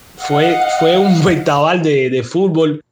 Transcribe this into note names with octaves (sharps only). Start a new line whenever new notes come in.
D#5 F5 F#5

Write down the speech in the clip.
Fue, fue un ventabal de, de fútbol.